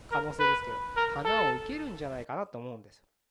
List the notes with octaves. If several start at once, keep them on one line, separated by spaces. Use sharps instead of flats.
A#4
B4
A#4
A4